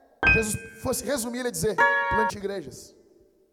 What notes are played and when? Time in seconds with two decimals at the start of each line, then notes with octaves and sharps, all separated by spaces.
0.23 G6 D#7
1.78 A#4 C#5